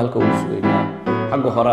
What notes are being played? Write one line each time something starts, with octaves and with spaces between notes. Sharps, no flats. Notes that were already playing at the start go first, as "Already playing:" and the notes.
G#2 E3 G3 C4
G#2 E3 G3 C4
A2 F#3 B3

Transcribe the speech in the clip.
halka ugu sugaynaa. Xagga hore